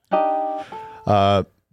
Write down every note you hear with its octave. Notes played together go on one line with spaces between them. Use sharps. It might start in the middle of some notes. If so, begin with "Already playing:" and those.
D4 D#4 G4 D#5
A4